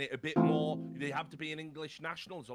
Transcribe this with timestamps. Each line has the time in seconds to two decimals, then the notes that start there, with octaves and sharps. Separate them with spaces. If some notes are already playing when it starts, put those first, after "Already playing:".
0.36 E3 A3 C4 F4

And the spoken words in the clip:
it a bit more, they have to be an English national. There's a